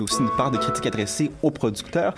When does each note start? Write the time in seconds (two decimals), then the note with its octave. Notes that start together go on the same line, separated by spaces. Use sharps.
0.10 A3 E4 B4 C#6
0.55 A3 F#4 B4 E5 E6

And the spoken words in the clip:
aussi une part de critique adressée aux producteurs.